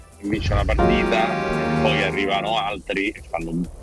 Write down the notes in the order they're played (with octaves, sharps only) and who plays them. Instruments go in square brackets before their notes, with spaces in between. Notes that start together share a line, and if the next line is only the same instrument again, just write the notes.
[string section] D#2 [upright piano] F#3 G#3 F4 [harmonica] C#4 G4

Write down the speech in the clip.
vince una partita, eh, poi arrivano altri e fanno